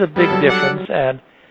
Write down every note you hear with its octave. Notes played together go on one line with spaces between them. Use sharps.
G3 B3 E4 A4
F#3
D4 A4 D5 F#5